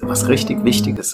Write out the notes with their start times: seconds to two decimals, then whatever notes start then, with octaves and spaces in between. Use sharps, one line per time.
0.03 G#2 B3
0.18 B3
0.35 A3
0.50 G#3
0.67 G#2 G#3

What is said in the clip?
was richtig Wichtiges